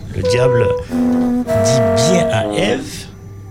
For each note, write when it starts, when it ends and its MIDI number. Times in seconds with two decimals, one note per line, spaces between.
0.24 0.79 71
0.90 1.29 41
0.90 1.41 59
1.47 2.34 58
1.47 2.45 76
2.42 2.72 44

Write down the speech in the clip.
Le diable dit bien à Ève,